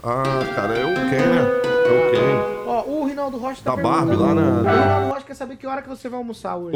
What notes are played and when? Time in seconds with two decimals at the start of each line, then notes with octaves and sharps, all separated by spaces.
0.25 G4
0.41 F5
0.75 G5
0.96 C4
1.19 B3
1.64 B4
1.85 F#4
2.15 G#3
3.77 E3
4.10 G2
4.64 G4 E5 F#5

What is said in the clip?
Ah, cara, é o Ken, né? É o Ah, tá Ken. bom. Ó, o Rinaldo Rocha tá Da Barbie lá, né, O? Rinaldo Rocha quer saber que hora que você vai almoçar hoje.